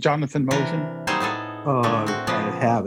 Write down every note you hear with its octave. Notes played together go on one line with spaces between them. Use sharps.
C3 E3 D4 A#4
F#3 G3 A#3 D#4 G#4 C5
A2 B3 G#4 A4
A2 D3 G#3 A3
C4 F#4
A#2 C#3 F3 A#3 B3